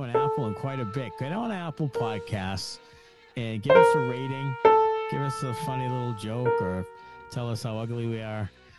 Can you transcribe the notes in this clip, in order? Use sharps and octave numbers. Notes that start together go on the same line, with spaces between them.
A4
A#4
C5
A#4
A4
A#4